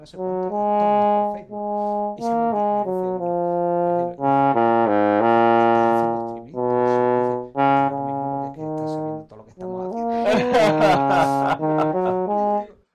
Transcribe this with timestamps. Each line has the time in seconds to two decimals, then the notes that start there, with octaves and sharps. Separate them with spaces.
0.17 F#3
0.51 G#3
1.52 G#3
2.19 A#3
2.53 G#3
2.85 F#3
3.19 F3
4.21 C#3
4.54 A#2
4.88 G#2
5.21 A#2
6.56 B2
7.56 C#3
7.91 C#3
8.58 D#3
9.59 F#3
9.92 A#3
10.26 B3
10.60 D#3
10.93 C#3
11.60 D#3
11.94 F#3
12.28 G#3